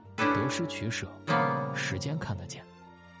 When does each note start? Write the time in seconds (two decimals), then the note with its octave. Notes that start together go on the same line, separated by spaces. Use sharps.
0.18 C#4 D4 E4 G4 A4 B4
1.27 A#2 C#3 F3 G3 A#3 B3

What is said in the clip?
得失取舍，时间看得见。